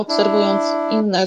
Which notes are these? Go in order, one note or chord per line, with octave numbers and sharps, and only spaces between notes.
D4 E4